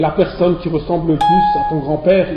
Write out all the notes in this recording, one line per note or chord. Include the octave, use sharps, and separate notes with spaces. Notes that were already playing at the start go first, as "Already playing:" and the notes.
G#5